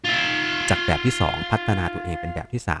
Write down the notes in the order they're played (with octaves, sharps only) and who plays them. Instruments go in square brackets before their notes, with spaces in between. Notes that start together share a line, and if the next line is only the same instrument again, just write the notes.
[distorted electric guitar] F4 E5